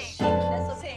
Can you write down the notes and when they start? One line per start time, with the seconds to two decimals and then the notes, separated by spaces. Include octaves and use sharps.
0.19 F2 B3 D4 F#4 B4 A5